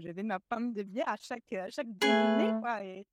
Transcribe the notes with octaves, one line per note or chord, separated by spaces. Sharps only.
A3 G#4 B4 G#5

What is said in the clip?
J'avais ma panne de bière à chaque, à chaque déjeuner, quoi.